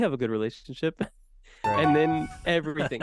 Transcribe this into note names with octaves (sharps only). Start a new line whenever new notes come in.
A5
C#6
F#5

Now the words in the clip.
have a good relationship, Right. and then everything